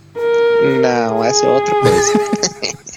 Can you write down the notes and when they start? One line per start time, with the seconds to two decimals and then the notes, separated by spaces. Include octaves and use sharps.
0.19 A#4
1.13 G#4